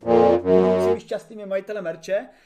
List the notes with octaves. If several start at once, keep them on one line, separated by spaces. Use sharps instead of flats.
F2 A#2
F#2